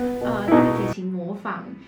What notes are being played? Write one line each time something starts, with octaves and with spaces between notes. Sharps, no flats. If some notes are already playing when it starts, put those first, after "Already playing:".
Already playing: B3
B2
E4
B2 D#4